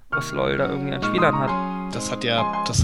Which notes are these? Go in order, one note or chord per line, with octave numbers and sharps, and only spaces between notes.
C3 D#3 A#3 C#6 F6
F#3 C#4 F#4
A#2 G#3 D#4 C#6 F6
C6 D#6
A#5 C#6
F#3 C#4 G#4 G#5 C6
G#3 C4 D#4 G#4
F3 G#3 C#4 G#5 C6
G#5 C6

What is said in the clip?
was LOL da irgendwie an Spielern hat. Das hat ja, das